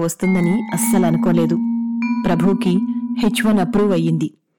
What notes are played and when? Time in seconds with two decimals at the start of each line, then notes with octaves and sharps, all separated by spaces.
0.24 A3
0.39 G#3
0.69 A#3
0.83 A#3
2.02 B3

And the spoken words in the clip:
వస్తుందని అస్సలు అనుకోలేదు. ప్రభుకి హెచ్ వన్ అప్రూవ్ అయ్యింది.